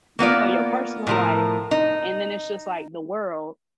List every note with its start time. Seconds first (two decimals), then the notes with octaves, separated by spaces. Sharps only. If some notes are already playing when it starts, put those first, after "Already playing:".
0.19 A#3 B3 F4 D5
1.07 A2 F3 A#4
1.71 D#4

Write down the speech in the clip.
you know your personal life and then it's just like the world